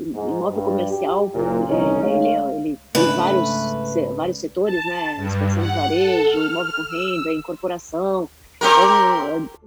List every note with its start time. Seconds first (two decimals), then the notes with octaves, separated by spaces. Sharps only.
0.13 G#2
0.51 G2
0.90 G4
1.33 F#1 A#2
1.69 C2 D3 E3 C#4 D#4
2.02 G#3 A3 C#5 F5
2.95 G#2 C#3 A3 D4 B4
4.64 A5
5.16 G2
5.56 F#5
5.93 A4
6.29 F6
6.86 E6
8.61 C4 G4 A#4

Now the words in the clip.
imóvel comercial, é, ele, é, ele tem vários, vários setores, né? Expansão de varejo, imóvel com renda, incorporação. Então,